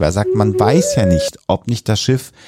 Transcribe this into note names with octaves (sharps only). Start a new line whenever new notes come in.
F#4
G4
F#4
F#4
A4
B4
D5
C#5